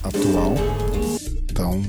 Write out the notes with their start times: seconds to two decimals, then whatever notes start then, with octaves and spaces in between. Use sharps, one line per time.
0.14 G3 G#3 C4 D4 G4 A4
0.56 G#2 D3 A3 B3 G#4
0.93 D#2 G#3